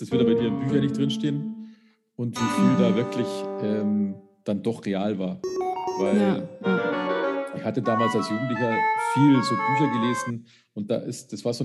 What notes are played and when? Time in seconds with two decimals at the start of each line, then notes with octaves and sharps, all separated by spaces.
0.11 A#3
0.38 C#3
0.69 A3
2.36 G3 B3 D4
5.44 F#4
5.61 F#5
5.76 A#5
5.87 F#4
6.06 C5
6.64 A#2 A#4
6.77 C#3 A#3 B3 D4
6.92 F#3 C#4 D4 C#5
7.09 E4 G4 A#4 B4 C#5
7.23 C#4
7.85 F#4
7.99 B5
8.18 E5
8.55 A5
8.71 A4
8.98 A#4
9.34 C#5
9.58 A4
9.83 C#5
10.03 C5